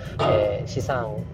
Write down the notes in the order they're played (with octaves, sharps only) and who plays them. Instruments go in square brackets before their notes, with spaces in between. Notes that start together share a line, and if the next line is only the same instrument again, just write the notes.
[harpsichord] D3 E3 D4 D#4 F4 F#4